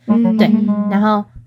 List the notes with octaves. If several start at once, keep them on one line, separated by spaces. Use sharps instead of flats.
G#3
F#3
G#3
A3
G#3